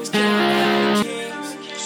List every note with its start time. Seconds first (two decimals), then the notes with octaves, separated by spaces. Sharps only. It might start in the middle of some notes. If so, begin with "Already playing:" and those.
0.14 G#3
0.40 F4
0.65 G#3